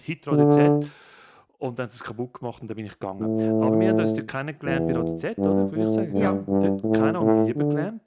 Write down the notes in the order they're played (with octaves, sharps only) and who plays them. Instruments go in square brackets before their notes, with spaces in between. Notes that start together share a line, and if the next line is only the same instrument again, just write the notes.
[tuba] D3
A2
E2
G2
A2
G2
G2
A2
A2
D3